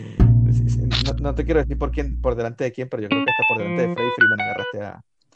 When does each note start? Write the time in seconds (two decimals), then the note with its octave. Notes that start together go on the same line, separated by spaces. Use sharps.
0.20 A#1 C3
3.12 C#4
3.28 A5
3.42 A5
3.60 F3
3.98 B4
4.21 F#6
4.40 F#5
4.59 B4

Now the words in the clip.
No, te quiero decir por quién, por delante de quién, pero yo creo que hasta por delante de Freddy Freeman agarraste a,